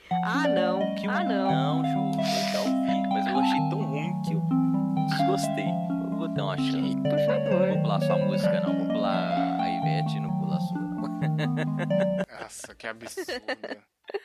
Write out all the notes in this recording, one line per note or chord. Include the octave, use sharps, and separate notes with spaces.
F3 F#5
C#4
D5
A3
G3 D#5
G3
F5
C4
G5
D#3 F#5
C4
F5
G3
G3 E5
F5
E5
G3
D#5
C4
G3 F5
G3 G5
C4 G#5
A5
G#5
D#3
A3
F#3
E3
C4
G3
D#3 G5
C#4 F5
G#3 E5
F3
C#4
G#3
D3
C4
G3
D3 D5
D5
A3 C#5
C#5
F#3 C5
D#3
A#3 C#5
C5
G3
C#5
F3 D5
C#4 D#5
A#3 D#5
F3 E5
F5
C#4 F#5
A3 G5
D#3 G5
A3
F#3
F3
D4
A3
D#3
B3
G#3
F#3 D5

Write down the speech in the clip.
Ah, não. que eu- ah, não. Não, Jô, eu já ouvi, mas eu achei tão ruim que eu desgostei. Eu vou ter uma chance. Por Não favor. vou pular sua música, não. Vou pular a Ivete e não pular a sua, não. Nossa, que absurdo.